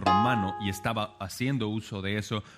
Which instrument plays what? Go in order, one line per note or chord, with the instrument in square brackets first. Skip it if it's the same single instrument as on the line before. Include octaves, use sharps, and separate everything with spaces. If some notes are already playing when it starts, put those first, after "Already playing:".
[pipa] F4 G#4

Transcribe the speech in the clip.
romano y estaba haciendo uso de eso